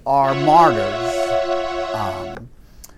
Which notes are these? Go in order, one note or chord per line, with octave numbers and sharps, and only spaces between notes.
F4 C#5 E5 F#5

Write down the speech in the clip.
are martyrs, um,